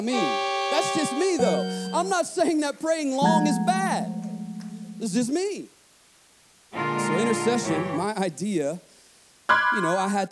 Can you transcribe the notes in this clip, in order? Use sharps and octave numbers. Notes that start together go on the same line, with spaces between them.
G4 C#5
F#3 A#4 F#5 G6
F3 G#3 A3 F#5 A#5 G#6
A#2 D3 G#3 F4 A#4
G2 E3 G4 C#5
B5 C6 D6 F6 F#6 G#6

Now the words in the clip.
mean. That's just me though. I'm not saying that praying long is bad. This is me. So intercession, my idea you know, I had